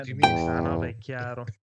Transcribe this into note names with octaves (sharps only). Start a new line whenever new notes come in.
E2 G5